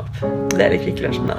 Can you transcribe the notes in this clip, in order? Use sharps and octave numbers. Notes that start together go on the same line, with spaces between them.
G#3 C#4 G#4 C#5
B2 F#3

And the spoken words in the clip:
opp. Det er litt Kvikk Lunsj med